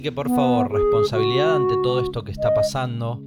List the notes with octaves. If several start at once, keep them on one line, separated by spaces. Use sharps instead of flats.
B3
G#4
F#4
D#5